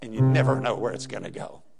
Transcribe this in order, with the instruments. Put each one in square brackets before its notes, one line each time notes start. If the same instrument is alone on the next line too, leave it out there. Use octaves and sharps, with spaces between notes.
[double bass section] C3